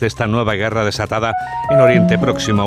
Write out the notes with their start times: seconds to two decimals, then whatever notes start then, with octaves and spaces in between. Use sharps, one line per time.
1.33 F#5
1.47 A#5
1.69 E5
1.94 F3
2.21 C#4
2.45 D#6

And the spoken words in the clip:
de esta nueva guerra desatada en Oriente Próximo.